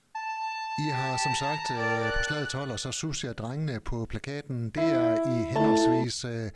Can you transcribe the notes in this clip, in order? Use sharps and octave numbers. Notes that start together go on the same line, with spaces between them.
A5
G4
A#5
A#4 D5 G5
F#6
E4
A3 E4 A5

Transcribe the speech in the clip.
I har som sagt øh, på slaget 12, og så Susi og drengene på plakaten, det er i henholdsvis